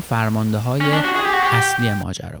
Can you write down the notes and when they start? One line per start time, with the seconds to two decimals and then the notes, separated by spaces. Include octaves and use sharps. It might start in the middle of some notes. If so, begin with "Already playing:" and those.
0.81 C#4
0.93 D4
1.04 F#4
1.16 G#4
1.25 G4
1.33 F#4
1.42 G4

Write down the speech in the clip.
فرمانده های اصلی ماجرا